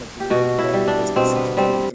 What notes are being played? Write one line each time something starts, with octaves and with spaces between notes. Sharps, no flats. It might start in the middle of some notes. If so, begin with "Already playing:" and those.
G4
B2 F#4
E4
G3
D4
B2 C4
B3
G3 C4